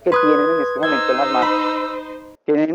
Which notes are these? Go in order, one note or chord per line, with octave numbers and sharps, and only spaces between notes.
B4 C6 D#6 F#6 G#6
D#4 C5 E6 G#6
B5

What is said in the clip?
que tienen en este momento en las manos. Tienen